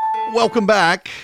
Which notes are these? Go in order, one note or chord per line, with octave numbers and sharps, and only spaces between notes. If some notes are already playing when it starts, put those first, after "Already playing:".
Already playing: A5
A3
D#4